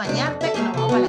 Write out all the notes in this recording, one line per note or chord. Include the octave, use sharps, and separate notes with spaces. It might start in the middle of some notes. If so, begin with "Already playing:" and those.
D#2 C3 D4
F2
A4 A#4 E5
A3 A#3 D4 G4 G#4
C3 A4
B3 F#4